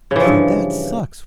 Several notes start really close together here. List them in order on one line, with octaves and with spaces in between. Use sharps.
C#3 E3 F3 G2